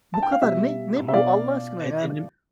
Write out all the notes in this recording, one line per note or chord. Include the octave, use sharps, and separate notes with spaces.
A5
G5
F5
B2 G3 E5
E5
B2 D5 F5